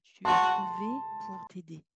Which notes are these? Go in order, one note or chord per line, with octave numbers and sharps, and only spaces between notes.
F#4 A5 C6